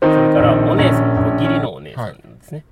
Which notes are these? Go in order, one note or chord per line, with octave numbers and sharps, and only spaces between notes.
D#3 C4 D#4
A#1
A#1 C#4
A#1
C#4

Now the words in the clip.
それから、お姉さん、これ義理のお姉さんなんですね。